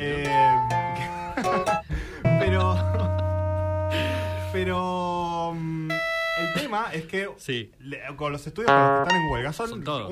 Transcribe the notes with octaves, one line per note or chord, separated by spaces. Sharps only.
A4
F3
C#3 F#4
E5 G#5
B2 D#3 E3 E4
F#2 D#4
E5
C#3
A#5